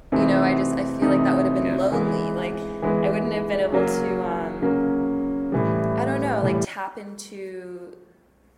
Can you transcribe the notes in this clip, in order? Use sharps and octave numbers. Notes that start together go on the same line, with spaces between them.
C3 E3 A3 C4 D#4
C3 E3 A3 C4 D#4
E3 G#3 B3
E3 G#3 B3
C#3 F#3 A#3 C#4
C#3 F#3 A#3 C#4
A2 E3 G3
A2 E3 G3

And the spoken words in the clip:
you know, I just I feel like that would have been Yeah. lonely. Like I wouldn't have been able to um I don't know, like tap into